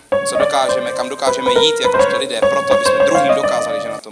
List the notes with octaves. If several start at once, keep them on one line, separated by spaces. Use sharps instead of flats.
C#5
D#5
D5
C5
B4
B4
A#4
B4
C5
C#5
C#5
C#5
C5
C#5
F5
D#5
D5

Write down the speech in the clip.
Co dokážeme, kam dokážeme jít jakožto lidé, proto, aby jsme druhým dokázali, že na to